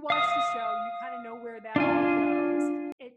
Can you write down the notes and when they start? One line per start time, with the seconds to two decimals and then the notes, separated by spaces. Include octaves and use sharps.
0.10 F5 D#6
1.76 D4 F4 G#5